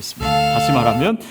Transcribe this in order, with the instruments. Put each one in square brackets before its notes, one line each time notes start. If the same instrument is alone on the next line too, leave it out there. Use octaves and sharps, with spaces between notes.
[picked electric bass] D2 D3 A3 [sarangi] A4 [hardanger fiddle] F5